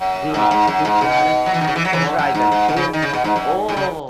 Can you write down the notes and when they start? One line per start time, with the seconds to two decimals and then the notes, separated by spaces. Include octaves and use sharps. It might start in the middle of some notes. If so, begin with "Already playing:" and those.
Already playing: F#2
0.34 G#2
0.51 G#2
0.67 F#2
0.85 G#2
1.01 B2
1.46 F#3
1.54 E3
1.61 D#3
1.67 C#3
1.76 E3
1.85 F#3
1.93 E3
2.01 F#2
2.19 F#2
2.35 G#2
2.52 G#2
2.68 B2
2.76 C#3
2.93 D#3
3.02 C#3
3.13 B2
3.24 G#2
3.36 F#2
3.68 A2
3.77 C#3